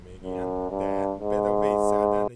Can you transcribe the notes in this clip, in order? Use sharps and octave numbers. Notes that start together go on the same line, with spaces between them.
F#2
G2
G#2